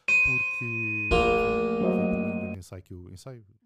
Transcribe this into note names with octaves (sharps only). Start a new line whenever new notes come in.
C5 D#7
A#1 F3 A3 A#3 F4
F#3 C5 D#5